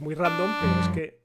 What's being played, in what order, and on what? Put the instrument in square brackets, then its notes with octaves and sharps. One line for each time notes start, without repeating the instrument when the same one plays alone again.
[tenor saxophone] D4
[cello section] F#2 F3 G3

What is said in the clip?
muy random, pero es que